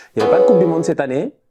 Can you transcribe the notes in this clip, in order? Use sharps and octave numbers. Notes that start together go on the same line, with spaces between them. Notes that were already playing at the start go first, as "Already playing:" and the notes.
B3 C#4 E4 F4 G#4 B4